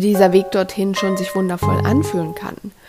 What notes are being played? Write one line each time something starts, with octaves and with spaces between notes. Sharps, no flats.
C#5 F#5 G5
D5 D#5 C6 A#6
G2 D3 G#4 C6
G#4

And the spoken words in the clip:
dieser Weg dorthin schon sich wundervoll anfühlen kann.